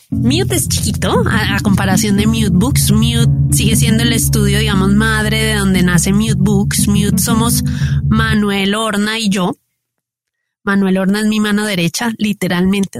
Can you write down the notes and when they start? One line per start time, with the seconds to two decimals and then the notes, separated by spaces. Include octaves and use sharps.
0.12 F#1 E2 B2 A3 C#4
0.64 F#1 E2 B2
1.14 F#1 E2 B2 F#3 A3
1.32 G3 B3
1.44 D4
1.49 A3 C#4
1.60 D4
1.66 F#1 E2 B2 A3 C#4
1.91 A3 C#4
2.10 B3
2.17 E1 D2 C#3 A3 C#4
2.69 E1 D2 C#3
3.20 E1 D2 C#3
3.50 D4
3.60 C#4
3.71 E1 D2 C#3 G3 B3
3.88 G3 B3
3.97 C#4
4.05 B3 D4
4.22 C#2 C#3
4.73 C#2 C#3 A3 C#4
5.24 C#2 C#3
5.75 C#2 C#3 G3 B3
5.88 A3
5.92 E3 G3
6.09 D3 F#3
6.27 E1 D2 C#3 E3
6.43 D3
6.78 E1 D2 C#3 G3 B3
6.95 E3 G3
7.08 B3
7.12 F#3 A3
7.29 E1 D2 C#3 G3 B3
7.80 E1 D2 C#3